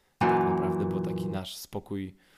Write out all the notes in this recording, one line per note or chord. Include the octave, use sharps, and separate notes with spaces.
F#2 A#2 E3